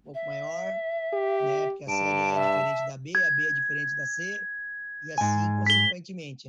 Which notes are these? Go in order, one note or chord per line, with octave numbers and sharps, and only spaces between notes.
E5
G4
G2 A5 D7
E5
G#6
G#2 G#5
B6 G7